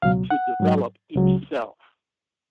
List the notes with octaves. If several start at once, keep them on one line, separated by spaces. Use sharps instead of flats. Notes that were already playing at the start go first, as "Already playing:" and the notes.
C#2 B2 F#3 F5
F#5
G#2 F#3
C#2 C#3 F#3